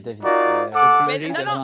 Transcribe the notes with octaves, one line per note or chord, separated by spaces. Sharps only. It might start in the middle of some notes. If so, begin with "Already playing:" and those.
D#4 F4 F#4 A#4 D5
A4 F#5 D6